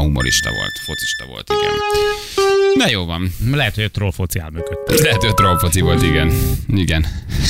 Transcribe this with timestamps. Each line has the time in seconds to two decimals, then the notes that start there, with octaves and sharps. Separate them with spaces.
0.20 A6
1.50 G#4
2.38 G4
4.58 G#4 C#5
4.89 A#4 B4
5.09 C#5 B5
5.38 E6
5.81 C3 G4